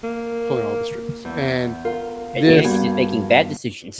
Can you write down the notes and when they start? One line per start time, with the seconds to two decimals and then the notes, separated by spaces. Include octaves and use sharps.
0.04 A#3
1.25 E2
1.85 F4 A#4
2.44 A#3 F#4 G#4
2.64 G2 B3 G#5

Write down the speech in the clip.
pulling all the strings. And And this Anakin is making bad decisions.